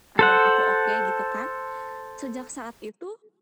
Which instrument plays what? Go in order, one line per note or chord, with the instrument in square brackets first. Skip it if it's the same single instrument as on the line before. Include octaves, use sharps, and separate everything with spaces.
[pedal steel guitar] A4 C5 F#5